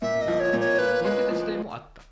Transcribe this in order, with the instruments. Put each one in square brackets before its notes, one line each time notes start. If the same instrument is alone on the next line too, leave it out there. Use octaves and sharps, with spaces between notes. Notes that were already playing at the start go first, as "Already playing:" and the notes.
[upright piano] A#2 [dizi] E5
[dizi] D#5
[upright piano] F3
[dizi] C#5
[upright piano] A#2
[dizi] C#5
[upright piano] F4 [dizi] B4
[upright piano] G#3 [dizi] B4
[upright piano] F3